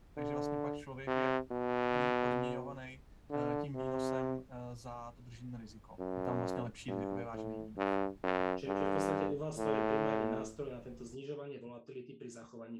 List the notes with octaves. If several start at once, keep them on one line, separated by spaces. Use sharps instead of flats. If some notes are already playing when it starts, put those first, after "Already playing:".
D3
C3
B2
D3
C3
F#2
G2
A2
G2
F#2
G2
A2